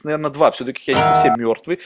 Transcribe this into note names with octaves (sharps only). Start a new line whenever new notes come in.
E2 D#3 A#4 E5 F#5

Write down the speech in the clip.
наверное, 2. Все-таки я не совсем мертвый.